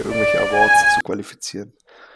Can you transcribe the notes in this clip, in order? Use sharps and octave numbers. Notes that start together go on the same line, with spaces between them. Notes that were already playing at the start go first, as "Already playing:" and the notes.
D5
G#5